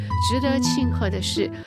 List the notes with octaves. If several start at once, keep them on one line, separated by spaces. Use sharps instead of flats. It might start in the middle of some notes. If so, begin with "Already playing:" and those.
Already playing: G#2
F2 B5
F2
B3
E3 A5
F2
F2
G#2
E4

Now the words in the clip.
值得庆贺的是，